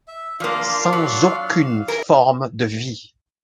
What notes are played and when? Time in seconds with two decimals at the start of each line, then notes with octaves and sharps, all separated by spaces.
0.08 E5
0.40 F3 A#3 D4 F4 F5
0.93 F#3
1.48 F5
1.88 A#4 G#5